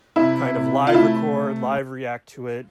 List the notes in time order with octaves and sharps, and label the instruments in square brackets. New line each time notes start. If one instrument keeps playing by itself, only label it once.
[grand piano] C3 [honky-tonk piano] E4
[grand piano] C3
[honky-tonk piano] F4
[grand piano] A3 [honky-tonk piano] E4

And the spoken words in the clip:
kind of live record, live react to it.